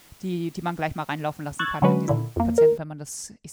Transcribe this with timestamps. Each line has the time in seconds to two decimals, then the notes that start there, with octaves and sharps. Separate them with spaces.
1.59 C#6 E6 F#6 G#6 A6
1.82 D3 F#3 G#3 C#4 F#4 B4
2.08 A#2 D3 E4
2.36 F2 A#3
2.58 A#4